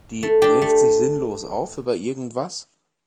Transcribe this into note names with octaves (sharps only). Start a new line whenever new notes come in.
A3
D4 G4 D5
A3